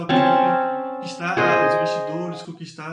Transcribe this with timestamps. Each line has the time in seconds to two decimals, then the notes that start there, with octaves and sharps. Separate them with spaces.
0.09 C4 C#4 A5
1.37 G#4 C5 D#5